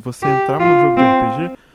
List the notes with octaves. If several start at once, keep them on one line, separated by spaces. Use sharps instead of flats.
G4
F4
C4